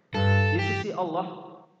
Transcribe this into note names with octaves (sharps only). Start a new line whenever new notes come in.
G2 A4
G4